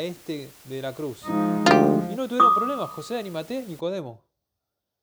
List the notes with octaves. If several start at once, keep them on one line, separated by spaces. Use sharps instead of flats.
F3 G#3 D#4
D2 F3 F4 G4
D6 D#6